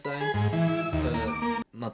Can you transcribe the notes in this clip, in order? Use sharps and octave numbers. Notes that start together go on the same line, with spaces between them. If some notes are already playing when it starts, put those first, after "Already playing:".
B5
G#4
G#2
E3
E4
E6
D#2
A#3
D6
A#3